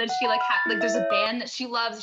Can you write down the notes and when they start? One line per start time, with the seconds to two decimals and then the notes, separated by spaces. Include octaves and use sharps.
0.09 F#5
0.24 B5
0.41 F6
0.54 A6
0.66 E4
0.81 E5
0.94 C#5
1.10 D#6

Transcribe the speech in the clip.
then she like had like there's a band that she loves.